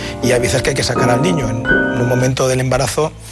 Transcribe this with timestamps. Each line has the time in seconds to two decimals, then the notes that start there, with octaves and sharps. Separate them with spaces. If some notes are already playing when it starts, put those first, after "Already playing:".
Already playing: A#2 G3 D4
0.21 A#2 G3 D4
0.95 C3 G3 A#3 D#4 D#6
1.65 F#6
1.69 C3 G3 A#3 D#4 G6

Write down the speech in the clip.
y hay veces que hay que sacar al niño en, un momento del embarazo